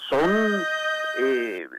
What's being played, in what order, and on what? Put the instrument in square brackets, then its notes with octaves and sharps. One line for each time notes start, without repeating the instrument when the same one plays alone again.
[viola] D#5 [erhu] G6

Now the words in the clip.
son eh,